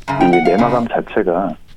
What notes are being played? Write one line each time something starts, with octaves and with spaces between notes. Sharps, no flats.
F#2 C#3
G5
F#5
F5
F#2 C#3